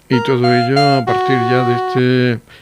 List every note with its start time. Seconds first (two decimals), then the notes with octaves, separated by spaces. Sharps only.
0.12 A#4
0.44 F5
0.76 F5
1.08 F#4